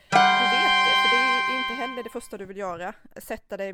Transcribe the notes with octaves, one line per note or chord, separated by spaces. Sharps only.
G3 F#5 G5 C6